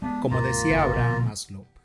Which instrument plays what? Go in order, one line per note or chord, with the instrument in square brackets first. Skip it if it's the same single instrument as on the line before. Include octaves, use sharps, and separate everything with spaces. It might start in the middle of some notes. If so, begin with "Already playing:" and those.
[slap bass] G#3 B3 [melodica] D4
[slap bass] D2 G#2 [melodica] A#3 F4 A#5
[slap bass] F#1 E2
A#1 B2 D3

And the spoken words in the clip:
Como decía Abraham Maslow,